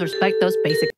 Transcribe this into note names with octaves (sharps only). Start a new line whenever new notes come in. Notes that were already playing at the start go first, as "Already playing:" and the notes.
Already playing: G4
A4
A#4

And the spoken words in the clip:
respect those basic